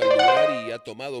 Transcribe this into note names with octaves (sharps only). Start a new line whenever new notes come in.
C5
D5
F#5
C5
D#5